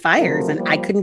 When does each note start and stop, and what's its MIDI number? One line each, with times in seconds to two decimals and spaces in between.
0.18 0.53 48
0.18 0.53 53
0.18 0.53 54
0.18 0.53 57
0.18 0.53 60
0.18 0.53 70
0.55 0.86 53
0.55 0.86 55
0.55 0.86 58